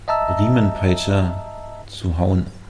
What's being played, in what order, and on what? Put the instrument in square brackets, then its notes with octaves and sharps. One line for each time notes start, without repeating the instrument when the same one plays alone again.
[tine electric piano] D#5 E5 A5 A#5 E6